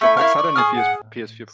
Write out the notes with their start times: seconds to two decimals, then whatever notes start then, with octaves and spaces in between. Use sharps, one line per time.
0.01 A3 E4 B5 C#6
0.17 E4 A#4 F5
0.38 D5
0.56 G#4 D#6 F6
0.76 F#5